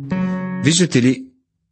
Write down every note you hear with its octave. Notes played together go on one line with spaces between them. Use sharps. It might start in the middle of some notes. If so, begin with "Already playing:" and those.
Already playing: C#3
F#3